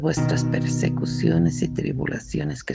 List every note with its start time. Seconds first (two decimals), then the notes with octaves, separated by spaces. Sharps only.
0.17 B2 D#3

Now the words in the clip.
vuestras persecuciones y tribulaciones que